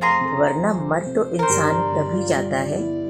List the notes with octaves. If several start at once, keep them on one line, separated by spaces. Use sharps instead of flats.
F4 G#4 A#5 C6
A#4 C5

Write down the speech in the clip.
वरना मर तो इंसान तभी जाता है